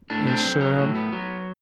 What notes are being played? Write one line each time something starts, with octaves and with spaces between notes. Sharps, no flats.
A2 D4
C4 D4
B1
F#3
A2
B3
F#3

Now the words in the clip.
És,